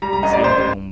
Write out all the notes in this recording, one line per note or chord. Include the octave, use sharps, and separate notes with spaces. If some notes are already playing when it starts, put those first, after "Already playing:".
G3 A#5
A#5
A1 D#5
D5
A1 C5